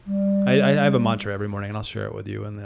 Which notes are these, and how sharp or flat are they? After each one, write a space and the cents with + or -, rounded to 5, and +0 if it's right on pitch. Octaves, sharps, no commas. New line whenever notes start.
G3 +15